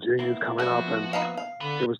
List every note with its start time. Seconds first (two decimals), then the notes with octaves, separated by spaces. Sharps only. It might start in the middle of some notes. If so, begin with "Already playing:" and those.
0.19 A#3 B3 E4
0.59 F3 G3 D4 F#4
1.13 D#4 B4 F5
1.37 F5
1.61 D3 B3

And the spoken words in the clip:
juniors coming up, and it was